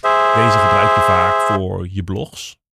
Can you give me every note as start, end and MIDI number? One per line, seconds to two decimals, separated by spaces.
0.04 1.56 68
0.04 1.56 72
0.04 1.56 76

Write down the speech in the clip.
Deze gebruik je vaak voor je blogs.